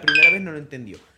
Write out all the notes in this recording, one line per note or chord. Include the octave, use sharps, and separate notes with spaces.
G6
D#7
D7